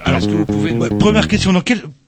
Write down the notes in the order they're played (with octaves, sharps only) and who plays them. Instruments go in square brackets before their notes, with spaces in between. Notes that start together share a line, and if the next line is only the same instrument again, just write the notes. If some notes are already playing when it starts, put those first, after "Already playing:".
[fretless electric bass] F2
G#2
G#2
A#2
G#2
D#2
E1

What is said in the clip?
Alors, est-ce que vous pouvez nous... Ouais, première question, dans quel, p-